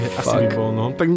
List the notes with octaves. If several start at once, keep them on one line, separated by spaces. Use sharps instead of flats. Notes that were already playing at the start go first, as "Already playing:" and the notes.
Already playing: F#2 A#4
B4
C#3 F#3 C#5
C#5